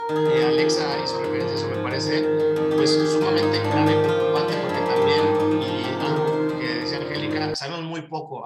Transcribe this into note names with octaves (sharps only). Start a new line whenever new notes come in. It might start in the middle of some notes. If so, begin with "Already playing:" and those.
Already playing: A#4
D#3
G#4
F2
G#4
F2
F3 G4
F3
A#2 A#4
A#2
G#2
F3
G#2
F3
D#3
G#2
D#3
D#3
F2
D#3 G4
G#4
D#3
G4
D#3
G#2 F4
G#2 D#4
G#2
D4
D#3
F3 G4
F3 F4
F3
F3
F3 G3 G#3
G2
A#3
G2
G4
G2
G#2 D#4
F3 D#4
F3
F4
F3
C3 G4
D#3 A#4
D#3
C5
D#3
F2 C5
F3
F2
D3
G#2
D#3